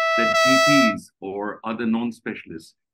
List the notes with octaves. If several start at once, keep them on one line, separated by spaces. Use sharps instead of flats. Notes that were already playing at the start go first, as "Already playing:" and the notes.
Already playing: E5
E5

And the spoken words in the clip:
that GPs or other non-specialists